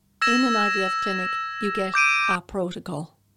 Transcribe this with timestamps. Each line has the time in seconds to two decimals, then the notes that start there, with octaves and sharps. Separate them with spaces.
0.22 E6 G#6 A#6 E7
1.94 D6 G6 D7 D#7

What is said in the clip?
in an IVF clinic, you get a protocol.